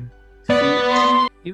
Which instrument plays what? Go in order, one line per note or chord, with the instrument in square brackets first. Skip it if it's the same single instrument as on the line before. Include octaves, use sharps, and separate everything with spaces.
[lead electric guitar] B3 [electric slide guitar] D5
[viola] C6